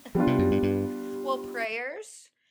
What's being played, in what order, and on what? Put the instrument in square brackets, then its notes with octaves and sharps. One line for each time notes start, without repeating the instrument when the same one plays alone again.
[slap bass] F3 [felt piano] G3 B3 D4 F4
[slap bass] C3
F#2
G2
G2